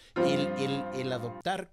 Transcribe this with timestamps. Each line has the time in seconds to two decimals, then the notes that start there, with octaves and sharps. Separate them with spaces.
0.16 G2 F3 C4 F4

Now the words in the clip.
El, el, el adoptar